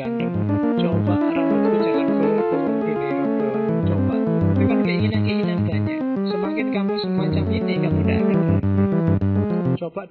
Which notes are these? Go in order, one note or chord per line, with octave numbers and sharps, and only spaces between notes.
A#3
F3
G#2
D4
A#3
F3
G#2
D4
E4
C#4
G#3
A4
E4
C#4
G#3
A4
F4
C#4
A3
G#4
F4
C#4
A3
G#4
A3
E3
G2
C4
A3
E3
G2
C4
G#3
F3
G#2
G#2
G#3
F3
G#2
G#2
D#4
C4
G3
G#4
D#4
C4
G3
G#4
F#3
D#3
F#2
A3
F#3
D#3
F#2
A3
G3
E3
G2
G2
G3
E3
G2
G2
G#3
F3
C3